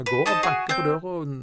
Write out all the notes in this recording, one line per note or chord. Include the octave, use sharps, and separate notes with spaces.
B4
D#4 A4 C5 D#5
F#4 G#4
C4 G6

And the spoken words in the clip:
Vi går og banker på døra